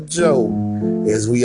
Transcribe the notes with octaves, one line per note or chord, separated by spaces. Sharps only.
F3 A3
G#2
F3 A3